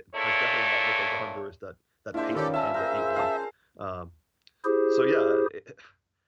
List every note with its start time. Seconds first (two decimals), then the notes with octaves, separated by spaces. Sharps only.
0.14 E2 A#2 E4 A4 C#5
2.14 G#3 A#3 D4 E4 F4 C5 E5
2.35 D#3 C#4 G4 A4 B4 D5 F5
2.54 C#4 E5 A5 E6
2.74 C#3 G#4 A#4 C5
3.16 F5 A5
4.64 E4 G4 G#4 C5